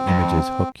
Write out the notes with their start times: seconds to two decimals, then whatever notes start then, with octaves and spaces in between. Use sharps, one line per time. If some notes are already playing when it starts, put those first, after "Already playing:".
Already playing: C4
0.08 F2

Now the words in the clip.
images hook